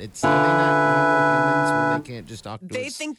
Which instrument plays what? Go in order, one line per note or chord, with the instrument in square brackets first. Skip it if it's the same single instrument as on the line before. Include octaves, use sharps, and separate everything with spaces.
[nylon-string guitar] D3 C#4 F4 [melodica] B4 E5 G#5